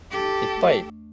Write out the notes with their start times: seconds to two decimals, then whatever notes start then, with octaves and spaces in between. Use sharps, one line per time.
0.11 G4 A4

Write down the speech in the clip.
いっぱい、